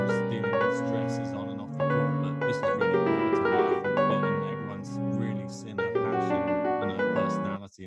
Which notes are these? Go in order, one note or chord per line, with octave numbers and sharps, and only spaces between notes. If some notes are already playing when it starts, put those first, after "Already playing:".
Already playing: B2 G3 C#4 B4 D5
A#4
A#4
C#5
B2 A#3 C#4 B4
D3 A#3 C#4
C#5
B4
B4
C#5
C#3 F#3 A#3 C#4 B4
A#4
G4
E4
E4
G4
A#4
F#4
G4
D3 G3 B3 G4
B4
C#5
C#5
A#4
B2 G3 C#4
A#2 F#3 A#3 C#4 A#4
G4
F#4
D4
D4
F#4
E3 G3 A#3 C#4 A#4
B4
C#5